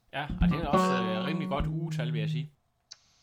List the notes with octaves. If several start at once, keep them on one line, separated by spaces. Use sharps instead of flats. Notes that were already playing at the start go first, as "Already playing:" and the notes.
F3
F3
D3
D#3
F#3
D#3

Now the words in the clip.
Ja, og det er også øh, rimelig godt ugetal, vil jeg sige.